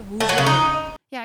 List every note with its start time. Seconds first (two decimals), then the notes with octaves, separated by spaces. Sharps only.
0.20 A3
0.29 F#3
0.38 C#3
0.46 D#4